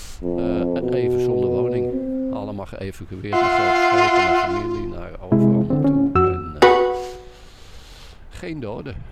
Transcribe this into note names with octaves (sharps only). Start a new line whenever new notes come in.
F2
B2
C4
F4 E5 F#5 C6
C3 G#3 E4
D3 C4
C#4
F2 F#4 E6
F#4 B4